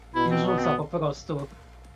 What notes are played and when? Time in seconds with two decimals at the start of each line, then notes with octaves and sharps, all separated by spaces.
0.15 B2 E4
0.31 C4
0.48 B3
0.58 C4
0.64 B3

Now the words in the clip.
i rzuca po prostu